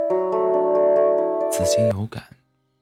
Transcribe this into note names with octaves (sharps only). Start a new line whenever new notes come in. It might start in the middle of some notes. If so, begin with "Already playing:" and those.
Already playing: E4 D5
F#3
A3
D4
A3
A3
E4
D5
B4